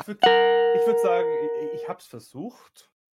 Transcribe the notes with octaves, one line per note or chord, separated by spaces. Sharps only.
A#4 F#5